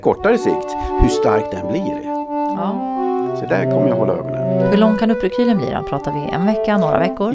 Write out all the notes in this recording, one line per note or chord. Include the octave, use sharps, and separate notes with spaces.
F#4
D4
F#4
D4
A4
D4
G3
D4
D4
D4
G3
C4
F#4
C3
C3
F#3
C3
C3
F#3
B4
B4
B4
B4
G4
G4
D4
G4
A3
A3
C4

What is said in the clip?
kortare sikt, hur stark den blir. Ja. Så där kommer jag hålla ögonen. Hur lång kan upprekylen bli då? Pratar vi en vecka, några veckor?